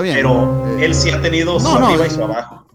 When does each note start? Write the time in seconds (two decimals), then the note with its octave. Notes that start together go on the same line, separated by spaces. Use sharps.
0.20 C#2 C3 C4
0.86 D#2 C#3
1.53 C2 C3 E3
1.86 D#3